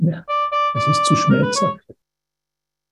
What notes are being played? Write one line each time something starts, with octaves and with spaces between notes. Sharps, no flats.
D5
D5
D5
A#4
B4
C#5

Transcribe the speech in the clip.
mehr. Es ist zu schmerzhaft.